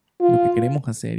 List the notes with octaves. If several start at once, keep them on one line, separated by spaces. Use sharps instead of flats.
F4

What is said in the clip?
lo que queremos hacer.